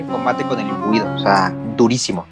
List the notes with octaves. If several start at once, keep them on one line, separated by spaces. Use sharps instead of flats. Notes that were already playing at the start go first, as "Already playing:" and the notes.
Already playing: C#3 C#4
F#3 C4
F#3
C#3
C#4
F#3 F#4
F4
C#3 D#4
C#2 C#4
C#4 D#4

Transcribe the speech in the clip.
en combate con el imbuido, o sea, durísimo.